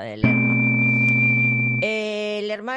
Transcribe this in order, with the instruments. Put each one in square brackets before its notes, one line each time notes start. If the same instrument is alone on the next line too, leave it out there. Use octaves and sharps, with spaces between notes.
[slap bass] B2 A3 C4 [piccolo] D7